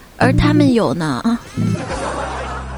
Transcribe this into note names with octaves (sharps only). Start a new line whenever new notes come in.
A#2 F3 D4
D4
E4
F4
E4
A2 E3 G3 A#3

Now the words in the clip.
而他们有呢？”啊。